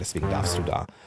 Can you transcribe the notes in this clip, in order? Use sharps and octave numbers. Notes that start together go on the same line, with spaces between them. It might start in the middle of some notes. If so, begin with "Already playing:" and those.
G2
F2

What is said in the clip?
Deswegen darfst du da